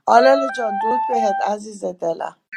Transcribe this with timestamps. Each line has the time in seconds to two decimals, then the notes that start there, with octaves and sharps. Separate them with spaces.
0.17 E5
0.49 G5
0.81 A5
1.13 G5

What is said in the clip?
آلاله جان درود بهت عزیز دلم.